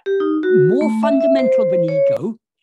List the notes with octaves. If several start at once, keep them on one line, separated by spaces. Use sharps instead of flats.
G4
D#4
F#4
A3
E5
E5
C5
C#5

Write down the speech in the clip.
More fundamental than ego